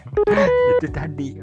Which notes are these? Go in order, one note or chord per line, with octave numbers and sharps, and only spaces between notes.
G#4
G#4
C#5
B4